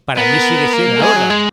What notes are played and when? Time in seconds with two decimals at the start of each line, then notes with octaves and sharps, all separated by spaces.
0.17 B3 A#4
0.73 A#3
1.01 G#3 G#4
1.16 F#3
1.30 G#3